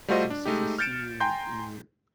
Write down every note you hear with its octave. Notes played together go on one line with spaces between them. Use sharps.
G3 A3 F4 F#4 C5 D#5
D4
G#3 A3 D#4 G4
F6 G6 A6 C#7 D7 E7
G5 G#5 A#5 C6 G6